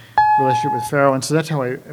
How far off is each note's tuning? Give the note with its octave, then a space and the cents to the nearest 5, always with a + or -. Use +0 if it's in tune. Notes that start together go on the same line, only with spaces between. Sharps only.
G#5 +40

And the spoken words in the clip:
relationship with Pharaoh, and so that's how I